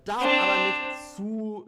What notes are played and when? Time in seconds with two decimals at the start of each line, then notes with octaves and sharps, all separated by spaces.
0.19 C4 D4